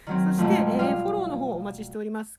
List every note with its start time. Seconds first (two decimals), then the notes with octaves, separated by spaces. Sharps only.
0.07 D#3 F#3 C4
0.37 F2 G#2 B2 F3 A3
0.79 G3 F4 F5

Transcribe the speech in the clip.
そして、えー、フォローの方お待ちしております。